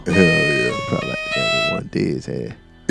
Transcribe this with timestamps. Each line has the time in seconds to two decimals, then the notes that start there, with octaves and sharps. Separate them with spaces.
0.12 D#5
0.71 C#5
1.01 D#5
1.31 E5